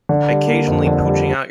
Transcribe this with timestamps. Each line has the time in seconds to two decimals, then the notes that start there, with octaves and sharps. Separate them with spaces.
0.09 D3
0.29 G3
0.47 A#3
0.67 F2
0.87 D3
1.06 G3